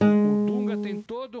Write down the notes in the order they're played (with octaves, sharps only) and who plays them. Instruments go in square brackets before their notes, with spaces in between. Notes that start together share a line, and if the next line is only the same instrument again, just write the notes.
[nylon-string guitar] G#3